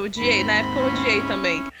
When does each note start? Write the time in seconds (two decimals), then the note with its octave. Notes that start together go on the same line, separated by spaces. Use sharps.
0.17 D#2 G#2 C4 B5
0.79 C#4 E4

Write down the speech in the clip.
Eu odiei. Na época eu odiei também.